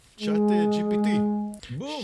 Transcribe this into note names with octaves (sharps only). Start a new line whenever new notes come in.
G#3